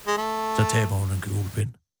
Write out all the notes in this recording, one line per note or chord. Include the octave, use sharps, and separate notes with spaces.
G#3
A3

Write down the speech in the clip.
så taber hun en kuglepind,